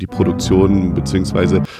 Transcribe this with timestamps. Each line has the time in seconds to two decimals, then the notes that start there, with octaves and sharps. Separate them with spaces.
0.11 G2 G3 B3
0.41 A#1 F2 B2 G3
0.81 C#2 G#2 C#3
1.32 D3 G3 G#3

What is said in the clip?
die Produktion bzw.